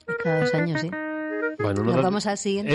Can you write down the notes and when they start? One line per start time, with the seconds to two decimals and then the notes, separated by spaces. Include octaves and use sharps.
0.09 A#4
0.19 A#4
0.24 B4
0.42 B3
0.58 D4
0.75 D#4
0.93 D#4
1.30 G#4
1.42 A#4
1.59 G#4
1.76 F#4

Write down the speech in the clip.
Es cada dos años, sí. Bueno, no Nos da, vamos al siguiente.